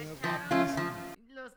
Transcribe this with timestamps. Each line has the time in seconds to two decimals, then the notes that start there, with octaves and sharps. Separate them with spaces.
0.24 F3
0.51 A3 C#4 F4
0.77 F3